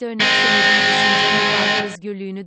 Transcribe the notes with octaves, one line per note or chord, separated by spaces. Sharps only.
G#3 C4